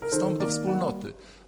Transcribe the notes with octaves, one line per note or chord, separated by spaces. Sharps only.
A#4
D#3 A4 C5
A#3 A#4 D5
G3 D5 F#5